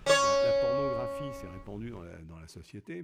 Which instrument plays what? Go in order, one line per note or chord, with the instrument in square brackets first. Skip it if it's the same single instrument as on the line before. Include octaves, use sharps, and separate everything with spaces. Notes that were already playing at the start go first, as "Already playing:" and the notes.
[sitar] C#4 C#5